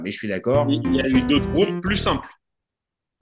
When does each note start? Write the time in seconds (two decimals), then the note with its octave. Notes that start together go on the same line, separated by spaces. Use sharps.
0.54 A#2
0.85 D#1 D#2 F3 C4
1.12 D1 A#1 B2 B3
1.35 A#1 E2 B2 G3
1.62 F3
1.86 D#1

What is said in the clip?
Mais je suis d'accord. Il y a eu d'autres groupes plus simples.